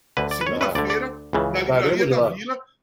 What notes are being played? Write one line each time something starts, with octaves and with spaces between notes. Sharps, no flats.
D2 D3 B4
D5
B4
C#5
B4
D2 D3 D5
D5
C#2 C#3 E3